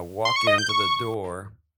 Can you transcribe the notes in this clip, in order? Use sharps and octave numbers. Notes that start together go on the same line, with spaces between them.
C6
C#6
D#5
G6
C#6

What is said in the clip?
walk into the door